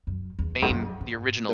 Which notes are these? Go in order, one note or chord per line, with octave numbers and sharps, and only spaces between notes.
F#2
E2
G#2
F#2
G#2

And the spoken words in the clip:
main, the original,